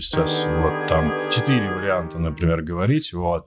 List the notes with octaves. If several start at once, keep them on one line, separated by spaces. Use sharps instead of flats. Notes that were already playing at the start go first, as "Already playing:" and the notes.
D3 D#3 B3 G4 G#4 B4